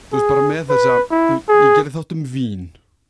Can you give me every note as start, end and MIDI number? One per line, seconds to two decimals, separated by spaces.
0.13 0.52 68
0.69 1.01 71
1.11 1.35 64
1.48 1.79 68